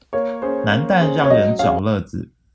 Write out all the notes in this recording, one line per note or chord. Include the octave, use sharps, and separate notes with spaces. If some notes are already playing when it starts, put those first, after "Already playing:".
A#3 C#5
C#4 G#4 C5
A#3
C#4 G#4 C5
C#5
F#3 D#5
C#4 G#4 F5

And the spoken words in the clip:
男旦让人找乐子，